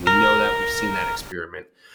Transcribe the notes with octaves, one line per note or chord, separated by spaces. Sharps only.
A#4